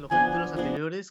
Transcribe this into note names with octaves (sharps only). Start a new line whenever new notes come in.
F3 B3 D4 G#4 G#5
F3 B3 D4 G#4